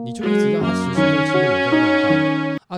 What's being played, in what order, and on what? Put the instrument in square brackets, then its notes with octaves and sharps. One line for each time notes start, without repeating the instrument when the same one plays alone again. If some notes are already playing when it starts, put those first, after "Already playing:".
Already playing: [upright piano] A#3
[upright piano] F#3 [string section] G#3
[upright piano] F#2 [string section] A#3
[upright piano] D#3 [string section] C#4
[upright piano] F#4
D#4
D#3